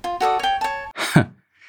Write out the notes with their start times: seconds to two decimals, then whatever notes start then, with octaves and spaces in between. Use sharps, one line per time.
0.04 F4
0.20 F#4 A4 D5 D#6
0.39 C#5 G5
0.61 C#5 A5